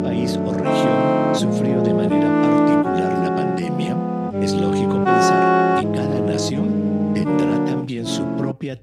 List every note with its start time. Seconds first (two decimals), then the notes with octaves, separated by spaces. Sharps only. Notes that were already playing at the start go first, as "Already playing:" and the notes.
Already playing: F#2 D#3 F#3 A3 D4
0.62 D3 F3 A3 C4 D#4
1.36 A#2 F3 G#3
2.09 E3 A3 D4
2.83 F3 G#3 C#4 F#4
3.57 F3 G#3 B3
4.29 G2 D3 G3
5.04 F3 G#3 C#4 F#4
5.77 G#2 E3 G#3
6.50 G2 D#3 G#3
7.24 D3 F#3 A#3 D4
7.98 C3 F3 A3 C#4 E4